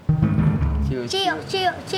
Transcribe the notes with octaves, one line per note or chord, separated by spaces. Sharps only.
D#3
G#2 D#3 G#3 A3
D#2 G#2 D3 D#3
C#2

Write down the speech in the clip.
Chío Chío, chío,